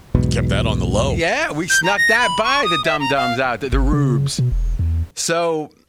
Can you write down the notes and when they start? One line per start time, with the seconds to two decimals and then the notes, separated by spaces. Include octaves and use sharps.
0.15 B1 E2 G#2 B2
1.70 G6
1.84 A#5
1.97 A#6
2.19 B5
2.44 C#6
2.64 D#6
2.85 E5
3.00 A#5
3.16 F5
3.73 G1
3.93 C#3
4.39 B2
4.52 E1
4.79 E2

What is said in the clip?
Kept that on the low. Yeah, we snuck that by the dum dums out there, the rubes. So